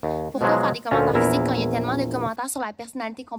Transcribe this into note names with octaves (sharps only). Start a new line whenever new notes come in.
D#2
B2 F3 F#3 G#3
D2 A#2 A3 C#4 F4 A#5
A#1 E2 E4 A#4